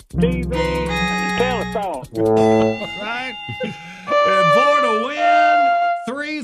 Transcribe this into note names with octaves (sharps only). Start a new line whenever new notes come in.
C2 D#3 F3
D#4 B4 C6
F#3 G#4 A#6
B1
A2
D5
F5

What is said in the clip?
TV, and telephone. right? For the win, three